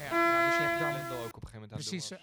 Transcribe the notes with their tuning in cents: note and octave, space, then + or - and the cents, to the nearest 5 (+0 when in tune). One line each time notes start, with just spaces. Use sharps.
E4 +45